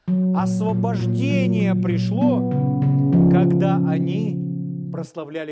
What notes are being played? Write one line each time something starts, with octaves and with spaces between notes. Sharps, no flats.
F#3
A#2
A#2
A#2
F#3
F#3
A#2
B3
C#3
C#3
F3